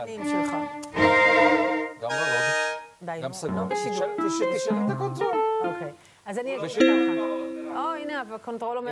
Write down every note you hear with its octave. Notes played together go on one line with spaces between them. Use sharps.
D4
D#4 A#4 C5 F5
D#4 A#4 G#5
F#2
G#4
E4
C5
G#3
C3
A#4
A4
F4
C4 E4 C5